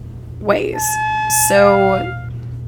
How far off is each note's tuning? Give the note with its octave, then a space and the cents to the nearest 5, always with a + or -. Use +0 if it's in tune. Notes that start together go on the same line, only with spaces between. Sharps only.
A5 -40
F5 +5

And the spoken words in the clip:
ways. So,